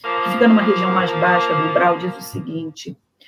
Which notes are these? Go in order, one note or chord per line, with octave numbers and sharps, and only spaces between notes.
F3 A#3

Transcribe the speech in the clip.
que fica numa região mais baixa do umbral, diz o seguinte: